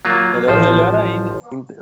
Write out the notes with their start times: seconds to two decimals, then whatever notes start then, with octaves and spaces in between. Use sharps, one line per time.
0.05 F#3 A#3 F4
0.47 A1 F3 C5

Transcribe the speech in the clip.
Melhor ainda. Melhor ainda.